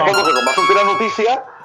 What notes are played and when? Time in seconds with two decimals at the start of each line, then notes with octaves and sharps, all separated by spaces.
0.14 F6
0.25 E6
0.36 G#6
0.47 D7
0.58 C#6